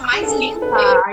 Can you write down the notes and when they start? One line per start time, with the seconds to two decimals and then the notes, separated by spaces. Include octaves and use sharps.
0.13 G#4
0.23 A4
0.62 B4
0.75 C5